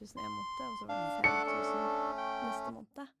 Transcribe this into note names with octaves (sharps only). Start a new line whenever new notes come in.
C6
D4 F5
A3 D4 A4 F#5 D6 C#7
A3 C#4
G5